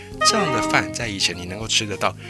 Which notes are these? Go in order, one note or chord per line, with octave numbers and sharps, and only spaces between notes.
D#5
G#4
G4
D#4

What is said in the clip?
这样的饭在以前你能够吃得到，